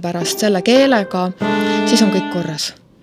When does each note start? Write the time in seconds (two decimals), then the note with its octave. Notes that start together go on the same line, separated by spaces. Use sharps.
0.22 G4
0.76 C5
1.42 G#3 A3 D4